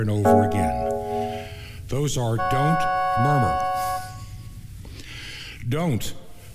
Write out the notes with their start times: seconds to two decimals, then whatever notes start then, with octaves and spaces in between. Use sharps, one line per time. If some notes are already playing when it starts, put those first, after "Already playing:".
0.25 A#3 G#4 C#5 E5 F#5 G#5
2.38 C#5 F#5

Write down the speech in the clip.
and over again. Those are don't murmur. Don't